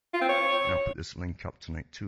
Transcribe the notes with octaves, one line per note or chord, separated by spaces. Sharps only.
F4
C4
C#5